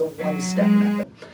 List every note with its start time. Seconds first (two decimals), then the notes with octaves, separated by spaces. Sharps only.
0.18 F#3
0.58 G#3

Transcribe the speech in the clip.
a one step method.